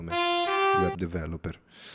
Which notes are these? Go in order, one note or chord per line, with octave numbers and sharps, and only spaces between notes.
F4
G4